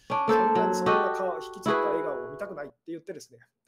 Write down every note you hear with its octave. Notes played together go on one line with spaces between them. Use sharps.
C#4 D4
A#3 A4 C5
F#3
F#4 G4 A4 D#5
E4 F#4 G#4 B4